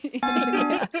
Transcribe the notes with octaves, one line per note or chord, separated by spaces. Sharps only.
B3 G#5
D4 F#4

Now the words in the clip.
yeah.